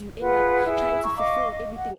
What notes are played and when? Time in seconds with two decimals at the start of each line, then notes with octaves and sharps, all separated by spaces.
0.21 F4 G#4 B4 F#5
0.66 E4 G#4
1.04 A#5 C#6
1.18 D#5 F5 C#6 D6
1.52 D#5
1.77 F#5